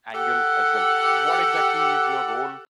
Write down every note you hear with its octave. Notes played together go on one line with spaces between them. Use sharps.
G4 A4 F#5